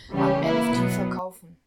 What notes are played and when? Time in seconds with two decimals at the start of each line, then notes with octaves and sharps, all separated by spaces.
0.12 C#3 E3 G3 C#4 G4
0.43 A#3 E4 B4
0.72 B2 F#3 B3